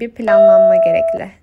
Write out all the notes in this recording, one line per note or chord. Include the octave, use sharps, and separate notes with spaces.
E5